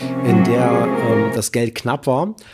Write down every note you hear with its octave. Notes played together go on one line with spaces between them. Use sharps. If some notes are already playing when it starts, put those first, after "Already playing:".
Already playing: C3 F3 A#3 C#4
F#3 F#4
G#3 G#4
A#3 A#4